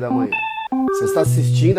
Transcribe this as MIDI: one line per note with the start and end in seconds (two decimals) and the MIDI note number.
0.11 0.25 60
0.32 0.67 81
0.72 0.88 60
0.88 1.23 67
1.26 1.72 47